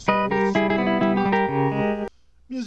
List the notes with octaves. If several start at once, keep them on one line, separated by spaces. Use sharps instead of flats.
G3 B4 D#5
G3 G4 A#4
G3 E4 G#4
E4 G#4
B3
E4
G3 E4
G4
G3
G4 A#4
C#3
G#3